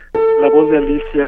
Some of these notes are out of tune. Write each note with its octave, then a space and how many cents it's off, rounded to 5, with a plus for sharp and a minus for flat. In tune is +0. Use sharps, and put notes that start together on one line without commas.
A4 +25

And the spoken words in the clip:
la voz de Alicia.